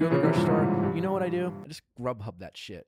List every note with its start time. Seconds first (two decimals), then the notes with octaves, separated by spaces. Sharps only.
0.01 E3
0.10 A#2 C#3
0.23 C3 E3
0.34 G2 A#2
0.46 G#2
0.83 G2